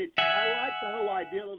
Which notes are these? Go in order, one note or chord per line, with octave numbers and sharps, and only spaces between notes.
E5 F#5 G#5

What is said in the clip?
it's. I like the whole idea of